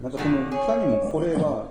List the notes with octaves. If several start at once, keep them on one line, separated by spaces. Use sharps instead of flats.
A#2 D3 D#3
G#4 C#5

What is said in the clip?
なんかそのいかにもこれは